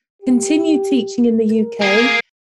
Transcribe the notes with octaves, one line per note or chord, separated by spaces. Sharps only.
G4
A#4
A#3 G#4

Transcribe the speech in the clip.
Continued teaching in the UK,